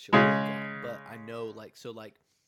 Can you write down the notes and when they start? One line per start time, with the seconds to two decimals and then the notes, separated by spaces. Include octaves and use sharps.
0.13 C#3 G#3